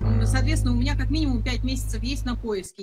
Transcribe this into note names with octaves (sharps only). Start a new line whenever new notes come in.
G#1 D#2